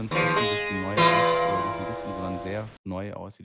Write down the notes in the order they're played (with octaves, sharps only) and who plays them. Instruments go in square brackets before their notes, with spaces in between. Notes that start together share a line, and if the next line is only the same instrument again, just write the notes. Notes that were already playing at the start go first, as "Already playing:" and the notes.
[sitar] D#2 F3
G#3
A#2 E3 F4